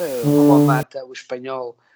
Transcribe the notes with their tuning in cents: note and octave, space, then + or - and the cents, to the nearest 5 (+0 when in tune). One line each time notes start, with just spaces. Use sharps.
D3 -15